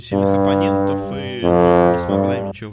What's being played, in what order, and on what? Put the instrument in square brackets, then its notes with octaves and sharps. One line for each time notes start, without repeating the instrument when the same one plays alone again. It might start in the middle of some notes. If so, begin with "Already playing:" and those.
[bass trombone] G2
F2
G2